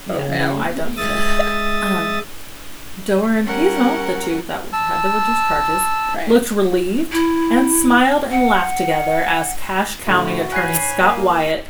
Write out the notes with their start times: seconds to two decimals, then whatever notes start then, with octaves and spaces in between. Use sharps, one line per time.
0.16 C#3
0.97 G#3 E5 D#6 A6
3.45 G3 C#4 A#4 F#5
4.73 A5 E6
7.12 E4
8.31 F#5
10.07 A2 D3 F#4
10.52 G#2 C#5 G#5 B5 F#6 C7
11.01 A#3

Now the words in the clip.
Yeah, no, I don't either. um, Doerr and Peasnall, the two that had the reduced charges, Right. looked relieved and smiled and laughed together as Cache County Attorney Scott Wyatt.